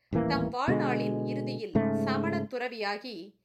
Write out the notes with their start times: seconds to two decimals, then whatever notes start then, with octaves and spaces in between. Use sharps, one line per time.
0.13 D#1 A1 E3 A#3
0.68 B2 D3 G#3
1.75 G#2 C#3 A3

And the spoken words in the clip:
தம் வாழ்நாளின் இறுதியில் சமணத் துறவியாகி